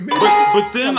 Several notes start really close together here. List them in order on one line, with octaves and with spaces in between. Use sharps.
B4 D5 A#4 G#4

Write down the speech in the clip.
made it. But but then